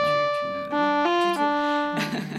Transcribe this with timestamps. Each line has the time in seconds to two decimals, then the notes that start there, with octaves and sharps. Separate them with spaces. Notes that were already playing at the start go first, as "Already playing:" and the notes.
Already playing: D5
0.73 D4
1.05 F4
1.38 D4